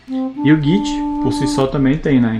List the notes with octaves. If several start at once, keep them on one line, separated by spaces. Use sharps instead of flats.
C4
D4
D4